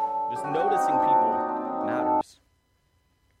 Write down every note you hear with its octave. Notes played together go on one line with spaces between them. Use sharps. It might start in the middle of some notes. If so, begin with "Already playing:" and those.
Already playing: G2 D3 F#3 A4
F#2 F#3 G4
F#4
G4
F#4
D#4
C4
D4
C4
A#2 F#3 D4
D#4
D4
C4
D4
G2 D#3 F#3 D#4
F#4
A4